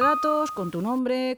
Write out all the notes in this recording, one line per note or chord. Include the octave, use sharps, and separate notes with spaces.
D#6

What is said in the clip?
datos con tu nombre,